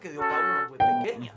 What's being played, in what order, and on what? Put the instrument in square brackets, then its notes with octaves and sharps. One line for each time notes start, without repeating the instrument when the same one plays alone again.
[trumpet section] C#4 F#4 A4
[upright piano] G5